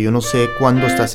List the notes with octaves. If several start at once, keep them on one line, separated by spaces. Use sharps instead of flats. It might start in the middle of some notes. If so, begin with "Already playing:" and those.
D5
C4 F4